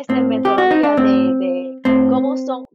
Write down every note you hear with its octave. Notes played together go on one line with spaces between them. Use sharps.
A2 C4
G4
F#4
D#4
D4
A2 C4
A2 C4